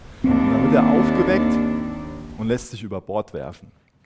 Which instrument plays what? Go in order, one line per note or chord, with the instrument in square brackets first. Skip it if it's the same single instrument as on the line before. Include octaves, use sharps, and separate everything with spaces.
[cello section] D#2 D4 [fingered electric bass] C4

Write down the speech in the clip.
Und dann wird er aufgeweckt und lässt sich über Bord werfen.